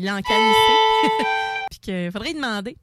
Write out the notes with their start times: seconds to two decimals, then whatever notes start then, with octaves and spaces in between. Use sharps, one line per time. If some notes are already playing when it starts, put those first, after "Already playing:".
0.26 A4 B5
1.21 G5